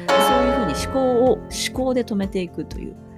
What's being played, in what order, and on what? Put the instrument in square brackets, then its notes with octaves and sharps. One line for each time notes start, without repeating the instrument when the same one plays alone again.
[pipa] G#3 C#4 A4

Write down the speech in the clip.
そういうふうに思考を思考で止めていくという